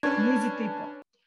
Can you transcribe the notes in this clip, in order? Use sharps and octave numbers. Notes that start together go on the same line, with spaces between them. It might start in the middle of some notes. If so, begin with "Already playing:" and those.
C#4 D4 B4 C#6 G#6